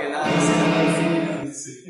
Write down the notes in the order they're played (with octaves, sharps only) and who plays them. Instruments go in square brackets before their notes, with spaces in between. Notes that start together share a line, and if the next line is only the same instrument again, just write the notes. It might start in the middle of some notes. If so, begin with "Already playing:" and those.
[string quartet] D3 E3 F3 G#3 D#4 E4